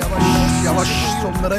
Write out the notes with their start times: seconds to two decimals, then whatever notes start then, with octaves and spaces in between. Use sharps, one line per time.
0.15 E2 B2 F#3 A#5
1.03 G#5